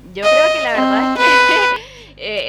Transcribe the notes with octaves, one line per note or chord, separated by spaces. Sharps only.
D#5
C4
B4